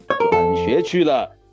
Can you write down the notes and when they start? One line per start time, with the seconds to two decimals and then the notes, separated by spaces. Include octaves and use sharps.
0.10 C#5
0.20 A#4
0.32 F2 A4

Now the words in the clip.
转学去了